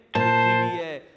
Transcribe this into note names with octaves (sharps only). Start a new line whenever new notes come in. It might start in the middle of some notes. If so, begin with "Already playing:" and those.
A#2 C5 A5